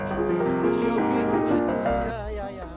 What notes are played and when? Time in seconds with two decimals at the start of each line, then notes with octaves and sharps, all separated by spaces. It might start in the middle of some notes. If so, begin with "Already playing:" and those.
Already playing: G1
0.11 G1
0.17 F4 G#4
0.29 F3
0.40 G4 A#4
0.46 C3
0.63 A#3 F4 G#4
0.82 A#3
0.98 G#2 D#4 G4
1.16 A#3
1.28 G#4
1.33 A#2 D#4 G4
1.50 A#2 D4 F4
1.68 C2 C5 D#5
1.85 C2 D5 F5